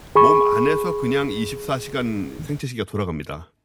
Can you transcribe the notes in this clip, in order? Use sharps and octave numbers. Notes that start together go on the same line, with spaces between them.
G#4 B5 C#6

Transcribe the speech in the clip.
몸 안에서 그냥 24시간 생체 시계가 돌아갑니다.